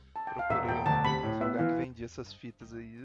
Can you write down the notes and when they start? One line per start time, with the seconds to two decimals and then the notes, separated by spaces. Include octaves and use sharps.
0.16 A5
0.27 G5
0.39 F5
0.50 E1 E5
0.68 E1 G5
0.86 D2 A5
1.05 C3 B5
1.23 A2
1.40 B3 E5
1.58 E3 F5